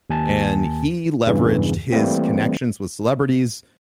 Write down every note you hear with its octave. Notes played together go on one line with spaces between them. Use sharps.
D#2 G#5 A5
E2 G2 C#3 E3
E3 G3 A3 A#3 C4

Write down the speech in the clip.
and he leveraged his connections with celebrities